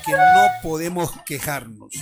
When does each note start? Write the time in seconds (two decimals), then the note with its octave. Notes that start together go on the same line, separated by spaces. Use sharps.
0.06 A5
0.12 C#5
0.17 F#5